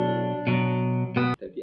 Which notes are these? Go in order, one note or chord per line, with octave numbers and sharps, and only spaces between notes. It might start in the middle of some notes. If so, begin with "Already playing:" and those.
Already playing: B2 F#3 D4
B2 F#3
B2 B3